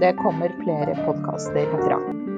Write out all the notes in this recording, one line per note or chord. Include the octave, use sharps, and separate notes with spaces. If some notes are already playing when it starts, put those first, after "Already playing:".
A5
F5
D#5
C5
A#4
F#4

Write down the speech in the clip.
Det kommer flere podkaster herfra.